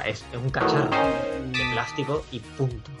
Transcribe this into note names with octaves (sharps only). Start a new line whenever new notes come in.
A2 D#3 E3 F#3
D#3 C#4 D#4 C5
A5 D6 D#6 B6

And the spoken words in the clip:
Es, es un cacharro Mm, de plástico y punto.